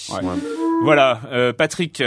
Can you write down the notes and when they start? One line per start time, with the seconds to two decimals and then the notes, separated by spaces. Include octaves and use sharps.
0.20 C#4
0.32 D4
0.43 A#4
0.54 E4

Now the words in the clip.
Ouais. Ouais. Voilà, euh, Patrick.